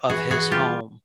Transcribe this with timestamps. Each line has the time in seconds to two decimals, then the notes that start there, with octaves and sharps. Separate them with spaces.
0.10 E3 F#4 G#4
0.30 E3 F#4 G#4
0.51 G3 F4 G4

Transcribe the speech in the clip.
of his home.